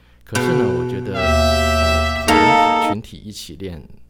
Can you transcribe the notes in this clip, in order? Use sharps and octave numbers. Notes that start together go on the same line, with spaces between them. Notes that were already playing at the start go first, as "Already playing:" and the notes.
B2
D#2 G4 E5
A#3 D#4 A4